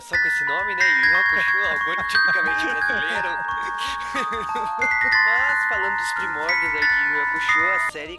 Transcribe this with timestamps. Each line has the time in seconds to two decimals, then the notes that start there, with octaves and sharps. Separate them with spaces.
0.13 F#6 A6 B6
0.47 B5
0.80 G6 A#6 C7
1.03 G#6 A#6
1.15 C#6
1.26 G#6
1.48 C#6 G#6
1.81 C#6
2.15 D#6 G6
2.48 G#5
2.81 F#6 G#6
3.15 A#5
3.49 C#6
3.81 C#6
4.16 D#6
4.49 A5
4.81 F#6 C7
4.91 B6
5.01 A#6
5.12 C6 A6 B6
5.49 F#6
5.82 A#5
6.16 F6
6.49 B5 B6 C#7
6.82 F#6 A6 B6
7.15 B5
7.49 D#6 A#6 C7